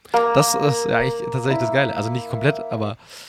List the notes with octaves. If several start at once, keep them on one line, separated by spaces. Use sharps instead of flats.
A#3
E4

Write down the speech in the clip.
Das ist ja eigentlich tatsächlich das Geile. Also nicht komplett, aber.